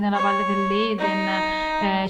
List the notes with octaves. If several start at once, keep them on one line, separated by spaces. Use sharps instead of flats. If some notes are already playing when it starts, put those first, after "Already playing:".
C#5
D#4